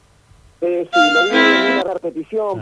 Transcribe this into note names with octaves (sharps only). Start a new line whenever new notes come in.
F5
C4 E4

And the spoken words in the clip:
Eh, sí, lo vi en una repetición Ajá.